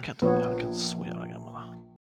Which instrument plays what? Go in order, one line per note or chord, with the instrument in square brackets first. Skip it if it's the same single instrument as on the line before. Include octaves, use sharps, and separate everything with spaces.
[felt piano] A#1 [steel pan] B3 C#5